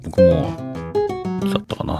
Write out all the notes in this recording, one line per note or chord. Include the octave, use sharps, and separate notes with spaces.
C5
C#3
E3
C3
E2
G#4
F#4
F#3
G3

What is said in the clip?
僕もだったかな。